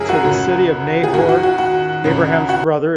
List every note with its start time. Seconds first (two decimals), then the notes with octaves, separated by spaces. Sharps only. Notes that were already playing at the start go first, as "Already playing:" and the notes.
Already playing: F#2 C#3 G#4 A#4
0.09 F#4
0.23 C#2 C#3
1.03 G#4
1.14 D#2 D#3 F#4
1.29 F#4
1.43 F#4
1.58 F#4
2.04 C#2 C#3
2.49 F#4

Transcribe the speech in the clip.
to the city of Nahor. Abraham's brother